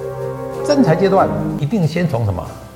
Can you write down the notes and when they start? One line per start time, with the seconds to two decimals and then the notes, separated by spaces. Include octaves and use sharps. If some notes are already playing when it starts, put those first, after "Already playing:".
Already playing: G1 C3 G4 A#4 C5 C#5
0.60 C#4
0.90 C#4
1.20 G#1 G2 D#3 G#3 D#4